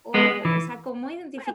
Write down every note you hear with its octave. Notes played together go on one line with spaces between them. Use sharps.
G#3 B3
E3